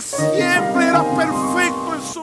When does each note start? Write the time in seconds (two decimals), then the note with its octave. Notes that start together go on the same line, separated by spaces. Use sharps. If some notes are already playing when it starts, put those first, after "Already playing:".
0.13 C#5
0.18 D#3 D#5
0.38 C3
0.55 G3 F5
0.74 C4
0.92 D#3 G#5
1.12 C3
1.18 D#6
1.31 G3 C6
1.42 C#6